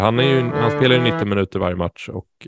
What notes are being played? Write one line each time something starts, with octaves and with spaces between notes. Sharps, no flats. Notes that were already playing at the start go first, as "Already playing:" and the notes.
E3
D3
E3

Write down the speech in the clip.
Han, är ju, han spelar ju 90 minuter varje match och